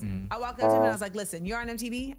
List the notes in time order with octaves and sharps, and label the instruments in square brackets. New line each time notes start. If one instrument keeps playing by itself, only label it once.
[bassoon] A2